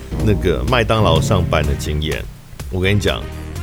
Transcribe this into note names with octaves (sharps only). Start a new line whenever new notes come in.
A#1 D#2 D#3
A2 C#3 F3 A3